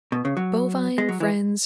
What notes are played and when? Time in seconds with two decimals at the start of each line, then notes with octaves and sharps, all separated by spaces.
0.12 B2
0.25 C#3
0.37 F#3
0.98 G#3
1.09 F#3
1.20 E3